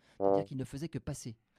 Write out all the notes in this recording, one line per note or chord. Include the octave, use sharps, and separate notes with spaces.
G2